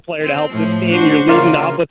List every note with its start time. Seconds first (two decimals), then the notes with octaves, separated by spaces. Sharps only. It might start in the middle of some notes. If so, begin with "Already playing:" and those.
0.21 C4
0.51 A2 F3
0.90 D4 F#4 C5
1.29 C#3 A#3 F4